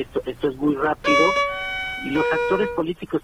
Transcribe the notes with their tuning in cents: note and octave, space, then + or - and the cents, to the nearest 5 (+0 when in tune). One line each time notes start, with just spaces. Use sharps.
C#5 +40
F#5 +35
B4 -45